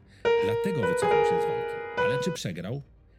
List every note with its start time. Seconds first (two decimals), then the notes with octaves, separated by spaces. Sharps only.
0.25 A#4
0.83 B4
1.02 G#4
1.11 A#4
1.97 B4